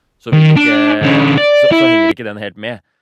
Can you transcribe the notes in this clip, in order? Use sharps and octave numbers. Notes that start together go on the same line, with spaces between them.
D#3
D4
D3 C#4
D5
E4